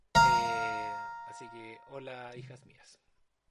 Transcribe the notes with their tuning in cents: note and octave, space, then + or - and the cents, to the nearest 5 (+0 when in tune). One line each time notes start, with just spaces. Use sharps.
F5 +0 A#5 +0